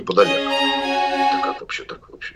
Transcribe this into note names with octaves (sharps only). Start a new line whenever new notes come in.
C#4 G#4 D#5
A#5
C#4 F#4 G#5
G#5